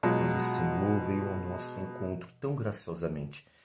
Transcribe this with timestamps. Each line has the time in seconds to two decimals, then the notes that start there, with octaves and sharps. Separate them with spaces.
0.03 B2 F#3 G#3 F4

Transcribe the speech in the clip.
Mas o Senhor veio ao nosso encontro tão graciosamente